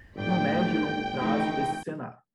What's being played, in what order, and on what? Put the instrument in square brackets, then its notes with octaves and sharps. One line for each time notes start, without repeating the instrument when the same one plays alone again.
[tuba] G1 [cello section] A2 D5 [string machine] G5
[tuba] F1 [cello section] E3 A3 D#4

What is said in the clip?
em médio e longo prazo desse cenário.